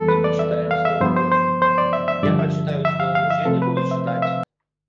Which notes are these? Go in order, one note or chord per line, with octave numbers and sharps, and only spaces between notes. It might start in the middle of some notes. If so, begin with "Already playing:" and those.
Already playing: F2 E3 G3 B3 A4
B4
D5
E5
F5
E5
G2 F3 B3 C5
C5
C5
C5
D5
E5
E5
G2 D3 F3 D5
E5
E5
F5
F5
E5
C3 F3 A3 C4 A4
B4
C5
E5
F5
E5